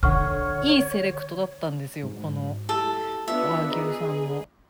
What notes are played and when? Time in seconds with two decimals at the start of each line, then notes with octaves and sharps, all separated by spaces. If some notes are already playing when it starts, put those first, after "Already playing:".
0.03 D3 C#5 F#5 C#6 F6
2.03 G#2 F#3
2.69 E4 G4 A4
3.28 B3 D4 F4 B4 E5
3.71 G#4 B4 D#5 A#5